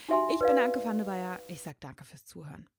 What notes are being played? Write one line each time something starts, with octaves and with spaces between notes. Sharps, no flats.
D#4 F#4 G4 E5 G#5 C6
B4 D5 F5